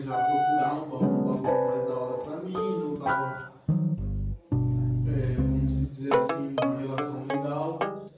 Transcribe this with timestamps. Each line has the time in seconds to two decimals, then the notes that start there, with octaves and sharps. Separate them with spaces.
0.11 F#5
1.00 D3 F#3 G#3 B3 C#4 D4
1.44 B4 C5 D5 G#5 A5
2.55 A4 D#6
3.06 G5 B5 F6 F#6
3.69 D#3 F3 F#3
3.98 G1
4.52 G1 B2 D4
5.37 C#2 C#3 C4
6.11 A3 C4 B4
6.29 E3
6.58 C#4 D#5
6.98 D3
7.30 C#4 G#4
7.81 G3 G#3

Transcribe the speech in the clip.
já procurar um, um bagulho mais da hora pra mim, não tava, é, vamos dizer assim, uma relação legal.